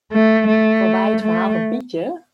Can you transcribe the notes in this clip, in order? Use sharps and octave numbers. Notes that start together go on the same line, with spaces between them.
A3
A3
A3